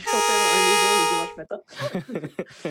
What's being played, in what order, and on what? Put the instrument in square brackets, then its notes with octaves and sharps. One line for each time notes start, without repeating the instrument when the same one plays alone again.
[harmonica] G#4 A#4